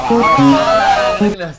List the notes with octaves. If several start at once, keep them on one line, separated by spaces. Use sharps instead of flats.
A#3
C#6
C#3
D#5
E5
G5
D#5
G#3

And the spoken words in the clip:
Nah, ora. ngene iki.